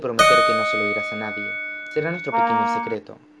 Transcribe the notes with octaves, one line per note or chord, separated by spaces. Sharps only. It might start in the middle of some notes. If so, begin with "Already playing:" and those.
D#5 F#6 C#7
A#3